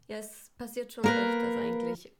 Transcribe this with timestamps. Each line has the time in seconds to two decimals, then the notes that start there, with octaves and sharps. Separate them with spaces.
1.04 A#3 A#4 B4